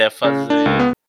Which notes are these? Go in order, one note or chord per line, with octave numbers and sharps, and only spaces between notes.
C#3
D4
C#2
B3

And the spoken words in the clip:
é fazer